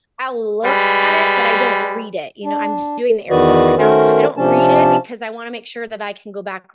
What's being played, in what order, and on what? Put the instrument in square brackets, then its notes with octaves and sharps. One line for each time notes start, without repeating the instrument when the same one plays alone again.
[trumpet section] G3 G#3 B4
[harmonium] D4
E2 D#3 F#4 B4 D5 D#5
D#3 A3 C#4 F#4 A#4 C5
C3 F3 C#4 D4 A5